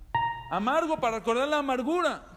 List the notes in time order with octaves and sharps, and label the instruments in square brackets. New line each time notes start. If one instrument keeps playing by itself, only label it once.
[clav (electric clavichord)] A#5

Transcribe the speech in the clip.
Amargo para recordar la amargura.